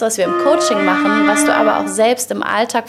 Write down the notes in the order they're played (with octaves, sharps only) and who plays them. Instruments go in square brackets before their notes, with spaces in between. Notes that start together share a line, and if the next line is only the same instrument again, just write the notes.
[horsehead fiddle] F4 [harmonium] D#5
[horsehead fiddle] D4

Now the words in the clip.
was wir im Coaching machen, was du aber auch selbst im Alltag